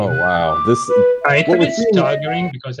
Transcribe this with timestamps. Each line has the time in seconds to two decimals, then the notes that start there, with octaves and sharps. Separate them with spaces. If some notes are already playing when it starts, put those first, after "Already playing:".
0.08 F#6
0.47 D6
0.89 B4
1.23 E5
2.00 D#5
2.26 F#5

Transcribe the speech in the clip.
Oh wow, this I Uh, it's a bit seeing- staggering because